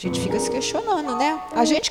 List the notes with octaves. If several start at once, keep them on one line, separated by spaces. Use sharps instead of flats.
D#1 F2 B4 C#7
D4 G#4 A#4
F#5 A5 C#6 D#6
D#4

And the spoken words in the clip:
gente fica se questionando, né? A gente